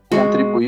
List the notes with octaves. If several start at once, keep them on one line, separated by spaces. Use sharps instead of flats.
G#3 F#4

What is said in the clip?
contribuí,